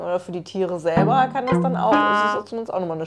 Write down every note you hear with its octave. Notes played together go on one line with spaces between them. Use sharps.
D#3 G3 A#3
F3 B4 C6
G#3 D4 D#4 G#5